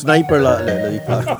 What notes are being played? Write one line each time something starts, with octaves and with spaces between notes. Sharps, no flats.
D#3 F#5
F#2 C#5
B4
D#4 C#5
C#5
F#3 D#5
D#3
B2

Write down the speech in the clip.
sniper la- le, le disparó.